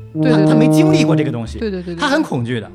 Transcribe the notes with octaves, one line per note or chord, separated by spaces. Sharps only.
D#3